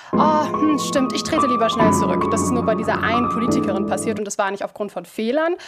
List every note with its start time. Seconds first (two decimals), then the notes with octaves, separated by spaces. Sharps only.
0.13 A2 F3 G#3 B3 C6
0.54 C#6
0.96 D#6
1.34 D#6
1.38 D6
1.73 C6
1.79 F#2 D3 F3 G#3 C4 B5
2.21 C#6
2.62 D#6
2.83 D#6
2.94 E6
3.05 D#6
3.14 D6
3.24 D#6
3.47 G#2 E3 A3 D4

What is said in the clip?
oh, hm, stimmt, ich trete lieber schnell zurück. Das ist nur bei dieser einen Politikerin passiert und das war nicht aufgrund von Fehlern,